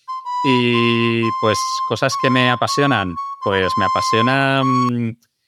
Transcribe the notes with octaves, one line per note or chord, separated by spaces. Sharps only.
C6
B5
C6
C6
C#6
C6
C#6
C#6
C6
B5
C6
C#6